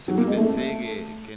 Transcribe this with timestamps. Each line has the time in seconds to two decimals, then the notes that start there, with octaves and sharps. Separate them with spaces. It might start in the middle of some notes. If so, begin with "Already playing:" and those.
0.08 F#3
0.18 A#3
0.27 G#3
0.37 A3